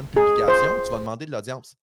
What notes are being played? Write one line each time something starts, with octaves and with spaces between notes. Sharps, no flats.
G#4
C5